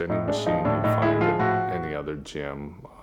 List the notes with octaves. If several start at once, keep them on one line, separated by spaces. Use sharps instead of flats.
A2 D#4
G#3 D4
F3 D#4
A2 D4
A2 D#4
G#3 E4
F3 F4
A2 F#4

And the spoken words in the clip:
any machine you'd find at any other gym.